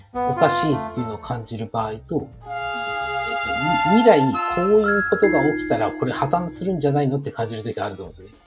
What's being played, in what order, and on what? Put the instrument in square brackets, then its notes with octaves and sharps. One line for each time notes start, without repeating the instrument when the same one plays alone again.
[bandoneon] B3
F4
A3
A4
[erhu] G#4 [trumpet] F5
[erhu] A5
[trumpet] F4 [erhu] E6
[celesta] E6 F6 G#6
D#4 F4 G#6 C7